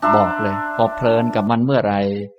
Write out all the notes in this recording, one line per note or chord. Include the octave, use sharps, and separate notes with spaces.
D4 E5 A#5 C6